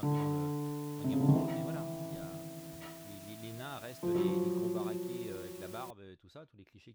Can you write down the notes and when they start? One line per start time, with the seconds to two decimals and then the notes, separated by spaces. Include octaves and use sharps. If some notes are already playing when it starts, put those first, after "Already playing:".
0.03 D3
1.04 C3
1.12 C#3
1.21 D3
1.28 D#3
1.35 E3
4.03 F3
4.15 F#3
4.28 F3